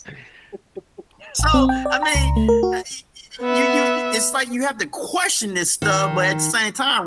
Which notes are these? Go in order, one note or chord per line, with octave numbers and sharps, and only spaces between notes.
A1
C4
G5
D5
A#5
C#2
A3
A#4
F#4
B3 E5
D#3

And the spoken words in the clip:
so, I mean, uh, you you it's like you have to question this stuff, but at the same time,